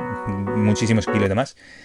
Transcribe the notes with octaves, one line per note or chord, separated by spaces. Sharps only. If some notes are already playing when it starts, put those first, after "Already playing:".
Already playing: F#3 B3 F#4
F#3 B3 F#4
B3 F#4 A4 C#5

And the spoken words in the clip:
muchísimos kilos de más